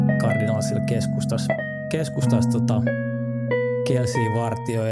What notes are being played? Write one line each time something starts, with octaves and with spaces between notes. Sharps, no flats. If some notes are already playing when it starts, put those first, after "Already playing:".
Already playing: F#2 C#3 G#3 B3
D#5
E5
E5
D#5
B2 A#3
C#5
B4
A#4